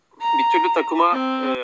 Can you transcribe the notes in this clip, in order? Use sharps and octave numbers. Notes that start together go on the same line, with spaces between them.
A#5
C4